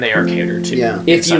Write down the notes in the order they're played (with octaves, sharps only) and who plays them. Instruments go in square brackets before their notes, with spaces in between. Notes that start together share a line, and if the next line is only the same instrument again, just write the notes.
[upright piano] F3 A3 C4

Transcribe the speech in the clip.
they are catered to. Yeah. If you